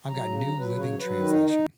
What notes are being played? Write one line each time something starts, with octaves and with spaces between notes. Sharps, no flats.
F#3 A#5
C#3
F#3 A#5
F#3 B4
C#3
C#5
F#3
F#3 B4
D#3
D#4
D#4